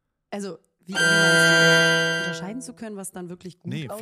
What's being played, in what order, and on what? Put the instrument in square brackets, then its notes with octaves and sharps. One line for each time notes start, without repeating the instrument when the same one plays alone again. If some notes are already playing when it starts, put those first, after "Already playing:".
[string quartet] E3 B4 F6 G6